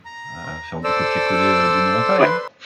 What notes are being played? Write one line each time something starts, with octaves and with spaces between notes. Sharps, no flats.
A#5
A4 C5 D5 E6
B4 C6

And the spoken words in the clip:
à faire du copier-coller euh, des noms en taille. Ouais. hein,